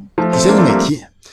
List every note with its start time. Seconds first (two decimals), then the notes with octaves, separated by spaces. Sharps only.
0.18 F3 A3
0.33 A3 C4
0.49 A#3 D4
0.58 A3 C4
0.69 G3 A#3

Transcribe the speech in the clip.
第三是媒体，